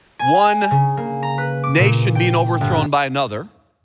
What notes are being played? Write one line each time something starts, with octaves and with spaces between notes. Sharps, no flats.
G#5
C#3
A#3
A#5
B4
D6
A#2
G5
G1